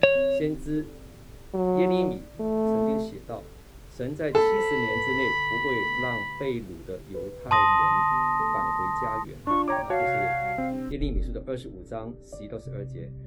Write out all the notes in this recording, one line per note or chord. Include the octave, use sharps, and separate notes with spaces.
C#5
F#3
A3
A4 B5
A5 C6 D#6 A#6
D4 F4 C#6
C#5 G5 A#5 D6
F#4 C#5 F5 A5
C4